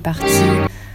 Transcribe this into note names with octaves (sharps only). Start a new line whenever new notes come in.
F#2 D#3 G#3 C#4 G4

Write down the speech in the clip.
parti